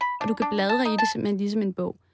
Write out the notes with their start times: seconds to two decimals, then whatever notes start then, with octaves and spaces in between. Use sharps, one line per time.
0.01 B5
0.21 D4
0.42 D4
0.69 A5
0.85 D#4
0.98 A5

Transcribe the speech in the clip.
og du kan bladre i det simpelthen ligesom en bog.